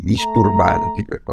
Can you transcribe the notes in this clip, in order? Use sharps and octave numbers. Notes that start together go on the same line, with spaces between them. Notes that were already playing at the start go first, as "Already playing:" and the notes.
A3 A#5